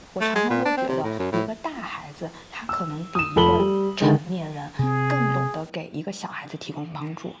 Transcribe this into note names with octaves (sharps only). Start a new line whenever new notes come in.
A3
G#3
A#2
D4
C4
C3
A2
F#2
A2
E6
D#6 E7
F1 F4 A4 B5 F#7 G7
G3
D3 D#3 G#3
C3 C4 G#4